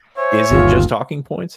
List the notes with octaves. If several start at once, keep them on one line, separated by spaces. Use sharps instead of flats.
C5 C#5 E5 G#5
G1 D#2 F4